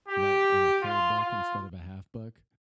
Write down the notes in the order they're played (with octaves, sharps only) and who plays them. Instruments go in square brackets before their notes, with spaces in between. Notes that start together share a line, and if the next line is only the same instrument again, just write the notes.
[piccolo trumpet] G4
F4
F4